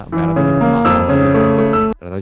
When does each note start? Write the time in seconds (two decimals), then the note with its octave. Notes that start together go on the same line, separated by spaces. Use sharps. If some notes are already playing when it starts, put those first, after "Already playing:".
0.12 E3
0.36 C#3
0.61 A#3
0.85 F2 E6
1.09 C#3
1.34 A3
1.58 A3
1.73 E6